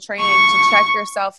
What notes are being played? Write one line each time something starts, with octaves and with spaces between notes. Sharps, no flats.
C#6